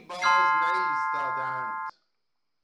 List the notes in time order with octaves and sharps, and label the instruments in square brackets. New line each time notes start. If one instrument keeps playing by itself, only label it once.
[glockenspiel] A5 C6 D#6 F6 G#6 C7